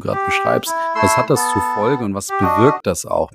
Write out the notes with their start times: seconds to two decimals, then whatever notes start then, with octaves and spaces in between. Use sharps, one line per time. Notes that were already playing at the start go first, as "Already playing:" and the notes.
0.12 G4
0.66 E4
0.95 A3 E4 C6 E6
1.35 B3 A4
2.29 G4
2.42 D4 F#4 D#5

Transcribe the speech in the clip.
gerade beschreibst. Was hat das zur Folge und was bewirkt das auch?